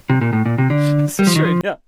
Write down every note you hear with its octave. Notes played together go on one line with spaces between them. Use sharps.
C3
A#2
A2
A#2
C3
D3
G3
F3
D#3
F3